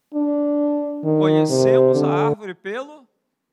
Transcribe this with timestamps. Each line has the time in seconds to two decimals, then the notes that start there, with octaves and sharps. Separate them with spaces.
0.14 D4
1.04 D#3
1.50 C3
1.95 D3